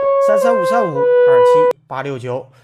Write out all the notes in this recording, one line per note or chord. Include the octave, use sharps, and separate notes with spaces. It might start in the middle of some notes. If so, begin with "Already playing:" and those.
Already playing: C#5
C5
B4